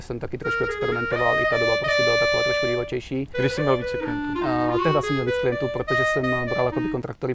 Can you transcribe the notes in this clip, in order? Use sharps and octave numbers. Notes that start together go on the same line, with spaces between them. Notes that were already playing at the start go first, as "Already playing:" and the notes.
A#4
A#4
G#4
G#4
A#4
D5
D#5
D#5
D5
D#5
D5
B4
B4
D5
B4
D#4
D4
F4
D#4
F4
F#4
G#4
B4
D5
D#5
D#5
D5
D#4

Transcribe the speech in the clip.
jsem taky trošku experimentoval, i ta doba prostě byla taková trošku divočejší. Kdy jsi měl více klientů? Uh, tehdy jsem měl víc klientů, protože jsem bral jakoby kontraktory